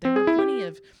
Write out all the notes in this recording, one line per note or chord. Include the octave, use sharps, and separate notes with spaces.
C4
G#4
E4
G4